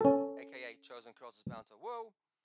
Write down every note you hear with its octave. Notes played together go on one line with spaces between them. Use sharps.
C#4 A4